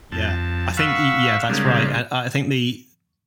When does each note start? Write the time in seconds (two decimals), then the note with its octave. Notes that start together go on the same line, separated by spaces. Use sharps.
0.12 F2 A5
0.77 F5 F#5 B5 C#6 E6
1.49 C#3 G3 G#3 A#3 C4 D4